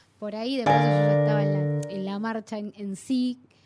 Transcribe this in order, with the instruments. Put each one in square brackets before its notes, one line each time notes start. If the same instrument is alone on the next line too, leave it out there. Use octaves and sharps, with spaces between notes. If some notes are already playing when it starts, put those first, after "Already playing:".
[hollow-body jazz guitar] D3 F5 G#5 [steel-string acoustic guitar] A#4 D5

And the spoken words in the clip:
Por ahí, de paso, yo ya estaba en la, en la marcha en, en sí,